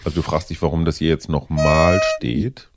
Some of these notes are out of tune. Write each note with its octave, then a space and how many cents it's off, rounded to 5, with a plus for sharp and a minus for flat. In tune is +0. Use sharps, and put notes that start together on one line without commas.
D#5 +25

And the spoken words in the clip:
Also du fragst dich, warum das hier jetzt nochmal steht.